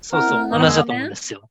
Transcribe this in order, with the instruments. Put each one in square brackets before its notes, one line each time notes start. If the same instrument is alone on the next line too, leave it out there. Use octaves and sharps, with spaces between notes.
[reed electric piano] C4 E4 F#5 [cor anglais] A#4
[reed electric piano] G#2 B3 [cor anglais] D#4
[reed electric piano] F2 E6 [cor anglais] G#3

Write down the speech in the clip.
そうそう、ね同じだと思うんですよ。